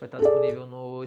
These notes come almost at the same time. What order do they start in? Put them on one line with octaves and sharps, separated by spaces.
A4 G#4 D5